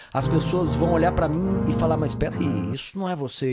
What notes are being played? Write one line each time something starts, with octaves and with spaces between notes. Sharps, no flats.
A1 A2 C3 D#3 E3
D#2 C3 D#3
F#1 C2 A#2 G#3 A#3
F2 G#2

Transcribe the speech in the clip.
As pessoas vão olhar pra mim e falar: Mas espera aí, isso não é você,